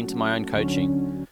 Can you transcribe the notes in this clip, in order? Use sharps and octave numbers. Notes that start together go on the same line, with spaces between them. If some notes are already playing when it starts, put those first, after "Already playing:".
Already playing: F#3 A3 C#4 F#4 A4
D2 D3 F#3 C#4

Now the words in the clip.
into my own coaching.